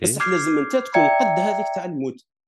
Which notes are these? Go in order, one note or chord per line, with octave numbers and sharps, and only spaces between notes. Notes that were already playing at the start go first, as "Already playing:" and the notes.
D6 F6 G6 G#6 C7
D5 E5 G5 A#5 G#6 C#7